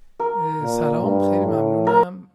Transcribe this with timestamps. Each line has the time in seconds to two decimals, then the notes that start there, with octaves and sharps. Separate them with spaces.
0.20 A#4
0.61 A#2
1.03 G2
1.45 A2
1.87 A#4